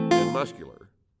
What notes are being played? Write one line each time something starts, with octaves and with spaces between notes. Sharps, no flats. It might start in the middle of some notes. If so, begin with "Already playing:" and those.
Already playing: E3 A3 C4
F4